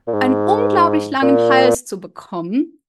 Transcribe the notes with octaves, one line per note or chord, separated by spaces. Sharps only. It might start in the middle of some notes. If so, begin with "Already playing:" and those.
A#2
G#2
A#2